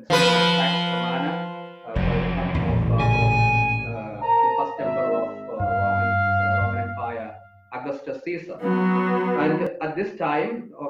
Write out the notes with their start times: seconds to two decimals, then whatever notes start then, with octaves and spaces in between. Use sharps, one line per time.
0.10 F3 B4
1.96 F1 F2 F#3
2.54 A1 E2 A#2 E3
3.00 C#3 G#5
4.23 A#4 C5 A5 A#5
4.78 G#1 E5
5.60 G2 F5
8.61 F#3 B3